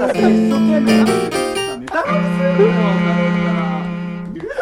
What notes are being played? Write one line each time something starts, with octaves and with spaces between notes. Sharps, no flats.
A2 F3
A1 E4
A2 C3 D#4 D5 D#5 F5
A#1 F#4 G4 A#4 E5
D#4 F4 G4 C5
G4 A#5
F3 G#3